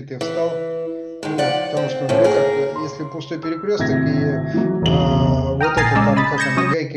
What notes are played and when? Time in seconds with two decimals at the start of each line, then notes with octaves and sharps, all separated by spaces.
0.21 E3
1.23 D#3 G#3
1.38 F3 D5 F#5
1.77 C4
2.09 A2 D3 F3 C#4
2.24 A#3 G#4 A#4
2.76 C6
3.43 E6
3.79 G#1 A2 C3 G#6 A#6
4.54 E3 F#3
4.82 E1 B1 F#7
5.61 G5 A#5 D#6 F6
5.77 A#1 G#5 A#5 A6 C7
5.95 G#3 C#4 D5 D#5 E6
6.16 D#5 B5 A6
6.38 G6 G#6 A#6 C#7 E7
6.57 F#3 C#4 D#6 A#6